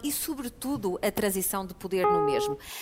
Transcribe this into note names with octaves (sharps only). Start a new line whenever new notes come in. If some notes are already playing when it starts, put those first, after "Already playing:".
G#4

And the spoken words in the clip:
e, sobretudo, a transição de poder no mesmo.